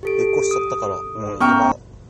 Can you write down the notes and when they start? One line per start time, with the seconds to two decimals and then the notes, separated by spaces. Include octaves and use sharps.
0.03 G4 A4 D7
0.51 D#6
1.41 B3 C#4 G5 A#5 C#6 F6